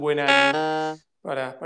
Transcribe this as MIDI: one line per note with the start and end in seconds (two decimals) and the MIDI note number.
0.28 0.52 61
0.53 0.91 51